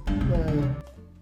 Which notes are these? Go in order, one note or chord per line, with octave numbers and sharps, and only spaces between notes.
G2
C3
E3
D3
C3